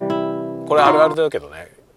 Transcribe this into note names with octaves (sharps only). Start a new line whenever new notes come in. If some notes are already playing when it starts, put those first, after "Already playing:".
Already playing: C3 E3 G3
E4
F#4
D#4 F4